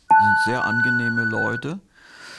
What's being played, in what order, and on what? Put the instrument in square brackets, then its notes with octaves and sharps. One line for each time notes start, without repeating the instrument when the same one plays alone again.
[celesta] A5 [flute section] F#6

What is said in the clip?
Das sind sehr angenehme Leute.